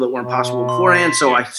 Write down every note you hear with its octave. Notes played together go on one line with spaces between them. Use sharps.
B2
C6
B6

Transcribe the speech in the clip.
that weren't possible beforehand. So yeah.